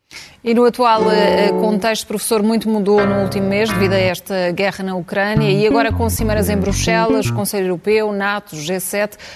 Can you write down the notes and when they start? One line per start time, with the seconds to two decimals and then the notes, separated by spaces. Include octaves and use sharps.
0.97 F#3 D#4 F4 A4
2.98 C#2 A2 G3 C4
3.68 A1 A2 E3 D#4 F4
5.36 D3
5.71 C#4
5.90 F2
6.19 G1
6.37 F2
6.69 F#1
6.87 F3
7.09 C4
7.25 A#2